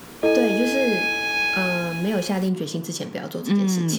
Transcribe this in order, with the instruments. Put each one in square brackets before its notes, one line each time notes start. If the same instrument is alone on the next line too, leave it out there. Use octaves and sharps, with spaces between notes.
[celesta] E4 A4 D#5 [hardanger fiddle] G#5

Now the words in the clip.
对，就是呃，没有下定决心之前不要做这件事情。